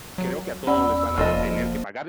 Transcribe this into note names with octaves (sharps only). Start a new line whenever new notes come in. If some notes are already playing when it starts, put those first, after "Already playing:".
F#3
E2 C#4 D5 F#5 B5 E6
F1 F3 A#3 F4 A4 D#5